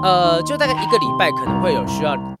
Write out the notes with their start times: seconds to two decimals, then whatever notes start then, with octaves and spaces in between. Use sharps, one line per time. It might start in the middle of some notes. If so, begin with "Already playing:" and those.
Already playing: D#2 C6
0.24 D#4
0.64 D#3 C6
0.76 A#5
0.88 C6
1.05 C3
1.45 C2 A#5
1.87 C2 A#5